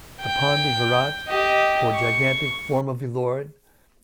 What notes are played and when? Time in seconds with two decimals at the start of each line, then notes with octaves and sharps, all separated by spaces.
0.21 G5
1.27 G4 D#5
1.95 C#6